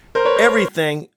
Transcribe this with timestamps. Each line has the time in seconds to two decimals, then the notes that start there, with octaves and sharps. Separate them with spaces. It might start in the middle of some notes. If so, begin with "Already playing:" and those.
0.15 A#4 C5
0.25 B4 C#5
0.36 A#4 C5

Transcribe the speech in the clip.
everything.